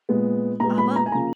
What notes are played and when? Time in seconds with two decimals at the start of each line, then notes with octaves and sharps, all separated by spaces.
0.09 A#2 G#3 B3
0.60 A#2 G#3 B3 A#5
0.78 B5
0.96 A#5
1.06 G#5
1.12 C#3 F3 A#3 A#5